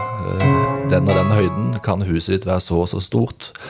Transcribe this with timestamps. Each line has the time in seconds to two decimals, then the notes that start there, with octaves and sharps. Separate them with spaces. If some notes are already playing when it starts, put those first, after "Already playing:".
Already playing: C5 F#5 C6
0.40 C#3 E4 C5 F#5 C6
1.09 E4 G#4 C#5